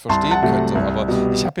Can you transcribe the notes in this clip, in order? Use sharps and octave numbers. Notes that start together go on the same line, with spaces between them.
C2 A5 C6
F#5 A5
C3 F#3 A3
C2
B2 G3